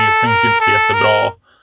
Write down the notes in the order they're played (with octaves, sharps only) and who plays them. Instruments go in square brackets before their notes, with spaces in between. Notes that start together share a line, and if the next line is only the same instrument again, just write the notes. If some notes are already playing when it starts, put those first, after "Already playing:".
Already playing: [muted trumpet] A4
A#4
A4
A#4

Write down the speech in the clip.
finns ju inte så jättebra